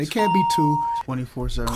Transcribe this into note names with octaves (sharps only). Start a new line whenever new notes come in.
A#5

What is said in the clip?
It can't be two. 24 7.